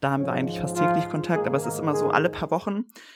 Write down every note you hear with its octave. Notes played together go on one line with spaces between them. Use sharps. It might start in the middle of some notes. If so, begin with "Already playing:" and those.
G#2 F3 G#3 C#4
F3 F4
G#2 D#3 G#3 A#3 G#4
A#3 A#4
G#3 G#4